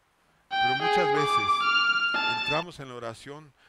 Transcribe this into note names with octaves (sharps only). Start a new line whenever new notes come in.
G5
G#4
D6
F6
A5